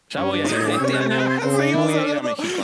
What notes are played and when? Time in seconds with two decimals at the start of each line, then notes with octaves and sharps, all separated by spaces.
0.17 G2 C#4
0.33 D4
0.49 A2 D#4
0.64 D4
0.80 C3 C#4
1.11 C4
1.43 C#3 C4
1.58 D4
1.74 D#3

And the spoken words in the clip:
Ya voy a ir. Este año Seguimos voy a ir a México.